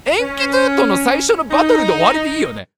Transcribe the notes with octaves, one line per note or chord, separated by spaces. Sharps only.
C#4
D#4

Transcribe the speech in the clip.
延期ドゥとの最初のバトルで終わりでいいよね。